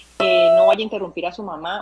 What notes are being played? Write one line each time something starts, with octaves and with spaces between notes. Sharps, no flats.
E5